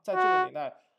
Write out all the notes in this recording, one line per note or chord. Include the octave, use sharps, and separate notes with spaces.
F#4